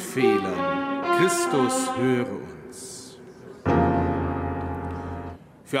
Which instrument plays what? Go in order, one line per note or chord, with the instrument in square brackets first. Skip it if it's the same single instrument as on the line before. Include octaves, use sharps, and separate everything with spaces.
[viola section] G4
C#4
F4
C4
[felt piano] F1 E2 C#3 F3 A#3